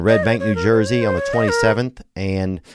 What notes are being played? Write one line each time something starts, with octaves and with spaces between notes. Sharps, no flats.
D#5
C#5
C#5
A#4
C5
C#5
C5
C#5
D#5
A#4